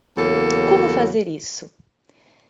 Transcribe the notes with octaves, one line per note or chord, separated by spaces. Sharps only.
E2 C#3 F#3 A#3 A4